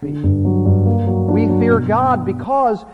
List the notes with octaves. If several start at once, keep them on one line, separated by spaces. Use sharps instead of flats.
D3
G2
F#3
G2
A#3
F#3
D4
F#3
B2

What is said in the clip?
be. We fear God because